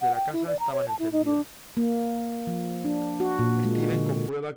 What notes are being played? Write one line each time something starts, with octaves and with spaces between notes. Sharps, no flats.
F#5
G5
E4
D5
A#5
C#5
A5
E4
D#4
D4
A#3
F3
D4
F#4
A#2
G#3
D3